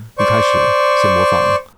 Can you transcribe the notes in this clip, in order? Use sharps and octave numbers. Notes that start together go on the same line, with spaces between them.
C5 D5 C#6